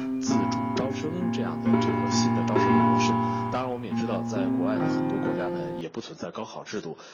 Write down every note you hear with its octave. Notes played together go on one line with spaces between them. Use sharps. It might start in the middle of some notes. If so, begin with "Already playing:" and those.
Already playing: C3
A#2
G2
G2
A#2
A#2
G2
G2
A#2
G2
A#2
G2
A#2
C3
F3
D#3
F3